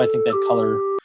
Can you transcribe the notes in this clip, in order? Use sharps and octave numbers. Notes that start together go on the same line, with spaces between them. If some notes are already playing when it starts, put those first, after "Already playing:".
Already playing: A4
G4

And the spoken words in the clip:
I think that color,